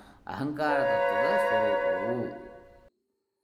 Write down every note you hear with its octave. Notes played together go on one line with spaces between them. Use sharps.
B4 C#5 F5 A#5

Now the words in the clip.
ಅಹಂಕಾರ ತತ್ವದ ಸ್ವರೂಪವು.